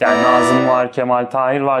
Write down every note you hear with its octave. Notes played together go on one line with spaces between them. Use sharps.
B3 E4 D5 A#5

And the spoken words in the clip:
Yani Nazım var, Kemal Tahir var.